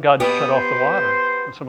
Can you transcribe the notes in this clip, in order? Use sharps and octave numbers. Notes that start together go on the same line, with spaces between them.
B2 B3 G4 D#6
C5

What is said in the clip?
God shut off the water and some